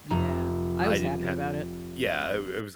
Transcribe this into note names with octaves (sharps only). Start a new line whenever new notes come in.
F1 A#5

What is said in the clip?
Yeah, I I was didn't happy ha- about it. yeah, I, I was